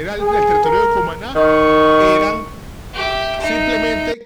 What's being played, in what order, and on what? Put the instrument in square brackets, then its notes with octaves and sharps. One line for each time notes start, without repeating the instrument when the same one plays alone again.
[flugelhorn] G#4
A#4
[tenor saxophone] D#3 [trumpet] C#6
[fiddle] G4 E5
D#4 E5